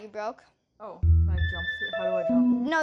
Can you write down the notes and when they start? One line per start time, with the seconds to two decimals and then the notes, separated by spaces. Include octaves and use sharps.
1.03 E2
1.38 A6
1.93 E5
2.29 B3